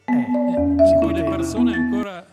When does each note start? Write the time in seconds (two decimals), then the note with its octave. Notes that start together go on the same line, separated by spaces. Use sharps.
0.08 B3
0.34 D5
0.57 E2
0.79 E5
1.02 E4
1.27 E4
1.57 B3
1.73 A6